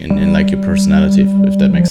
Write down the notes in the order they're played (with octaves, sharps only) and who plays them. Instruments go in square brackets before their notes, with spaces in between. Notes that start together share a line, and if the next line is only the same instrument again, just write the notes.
[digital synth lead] G3
F3